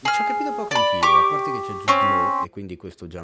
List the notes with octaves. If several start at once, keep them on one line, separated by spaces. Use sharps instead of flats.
G#4 F6
D5 B5
G4 C#6 D6
C4 C#4